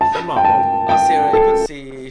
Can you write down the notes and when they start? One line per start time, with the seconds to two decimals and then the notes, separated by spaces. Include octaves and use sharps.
0.01 A5
0.36 G5
0.45 A5
0.89 G5
1.33 A4